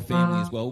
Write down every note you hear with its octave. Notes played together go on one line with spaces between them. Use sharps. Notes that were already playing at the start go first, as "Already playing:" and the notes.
F3
F3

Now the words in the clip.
family as well,